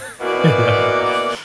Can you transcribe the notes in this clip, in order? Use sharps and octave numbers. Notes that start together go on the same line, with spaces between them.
B2 E3 A#3 F#4 D5